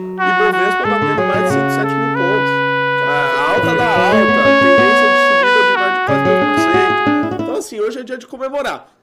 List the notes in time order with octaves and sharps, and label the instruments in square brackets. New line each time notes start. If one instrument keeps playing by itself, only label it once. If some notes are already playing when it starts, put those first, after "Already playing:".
Already playing: [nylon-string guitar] F#3
[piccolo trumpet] F#4
F#4
[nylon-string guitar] G#3 [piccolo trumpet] A4
[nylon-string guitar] D3
[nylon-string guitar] F#3 [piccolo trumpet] G#4
[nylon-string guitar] F#3
[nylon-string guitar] C#3 [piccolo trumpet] F#4
[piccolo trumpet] A4
B4
[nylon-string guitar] F#3
E3
E3
F#3
[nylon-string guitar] A3 [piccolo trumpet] C#5
[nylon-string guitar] B3
C#4
C#4
B3
[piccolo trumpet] B4
F#4
[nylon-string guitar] C#3 [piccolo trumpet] G#4
[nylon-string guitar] F#3
D4
E4
F#4
F#4
D4
E4
F#4
E4